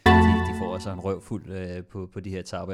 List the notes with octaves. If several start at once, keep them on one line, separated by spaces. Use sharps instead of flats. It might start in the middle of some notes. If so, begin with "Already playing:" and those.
F2 A3 F#4 A5 B5